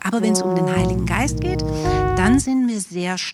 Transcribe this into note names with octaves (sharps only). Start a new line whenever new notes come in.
F#3
B1 A2
D#3
G1 C#2 F#4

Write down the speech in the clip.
Aber wenn es um den Heiligen Geist geht, dann sind wir sehr,